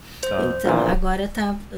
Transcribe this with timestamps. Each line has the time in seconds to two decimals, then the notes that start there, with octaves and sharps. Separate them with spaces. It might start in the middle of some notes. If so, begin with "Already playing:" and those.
0.23 C5
0.66 A#1 E2 A#2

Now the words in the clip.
Tá. Então, agora tá.